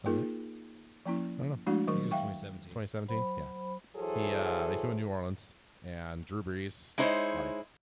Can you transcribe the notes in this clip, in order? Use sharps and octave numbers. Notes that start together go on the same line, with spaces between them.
A#3 D#4 F4 G#4 A#4
F3 A#3 C#4 E4
F3 G#3 A3 D4 E4 F#4
D#3 F#3 A#4 C#6
E5 F5 G5 C#6
F#3 C5 B5
E3 F#3 G#4 A4 C5
G#3 D#4 E4 C5 C#5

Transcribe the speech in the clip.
sound right? I don't know. I think it was 2017. 2017. Yeah, he uh, he's been with New Orleans, and Drew Brees like